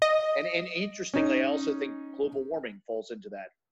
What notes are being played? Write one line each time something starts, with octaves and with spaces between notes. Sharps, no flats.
D#5
C#4 D#4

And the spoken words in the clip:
and and interestingly, I also think global warming falls into that.